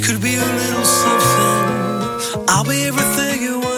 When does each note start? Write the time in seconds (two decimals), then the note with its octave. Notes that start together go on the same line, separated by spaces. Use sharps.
0.25 F3
0.76 C#5 D5
1.66 E6